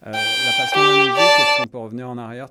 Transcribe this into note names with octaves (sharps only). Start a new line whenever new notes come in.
G5
G4
D5 A5